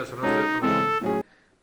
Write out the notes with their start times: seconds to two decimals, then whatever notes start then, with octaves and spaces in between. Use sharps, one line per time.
0.23 G#3 C#4 D#4 F#4 A4
0.62 C#3 E3 G#3 C4 A4
1.01 A2 F#3 C#4 G#4